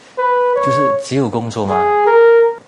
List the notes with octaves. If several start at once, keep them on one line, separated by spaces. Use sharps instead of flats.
B4
C#5
G#4
A#4